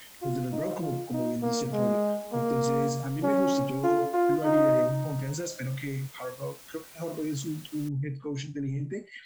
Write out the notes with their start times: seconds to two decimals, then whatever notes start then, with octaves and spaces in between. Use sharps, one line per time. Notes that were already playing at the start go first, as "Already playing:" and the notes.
0.22 F4
0.52 D#4
0.82 F4
1.13 D#4
1.42 A#3
1.73 G#3
2.33 A#3
3.23 C#4
3.84 F4
4.13 F4
4.44 D#4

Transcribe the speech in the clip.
los de los Browns, como, como bien dice el pollo. Entonces, a mí me gusta, yo lo alinearía con confianza, espero que Harbaugh, creo que Harbaugh es un, head coach inteligente